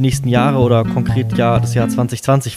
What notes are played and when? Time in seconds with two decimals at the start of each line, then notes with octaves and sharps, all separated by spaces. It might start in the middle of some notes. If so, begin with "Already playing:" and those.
0.13 C#3
0.37 A3 C#4
0.61 A2
0.85 F#3 A#3
1.08 A2
1.32 F#3 A#3
1.55 A#2
1.79 A3 C4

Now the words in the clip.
nächsten Jahre oder konkret ja das Jahr 2020